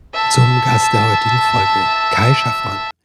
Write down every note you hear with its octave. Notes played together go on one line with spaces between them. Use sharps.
E5 A5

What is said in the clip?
Zum Gast der heutigen Folge, Kai Schaffran.